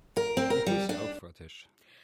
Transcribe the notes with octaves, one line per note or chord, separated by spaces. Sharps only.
A#4
C4
A#4
G3
D4